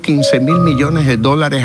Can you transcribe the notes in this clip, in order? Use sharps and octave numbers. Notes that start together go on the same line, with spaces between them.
C#5 D#5
D#2 A2 C3 D6 D#6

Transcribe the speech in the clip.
15 mil millones de dólares